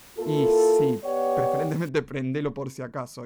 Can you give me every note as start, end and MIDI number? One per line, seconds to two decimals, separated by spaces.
0.18 0.95 58
0.18 0.95 64
0.18 0.95 65
0.18 0.95 69
1.04 1.69 59
1.04 1.69 67
1.04 1.69 73
1.04 1.69 74
1.04 1.69 78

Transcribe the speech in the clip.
y sí, preferentemente prendelo por si acaso.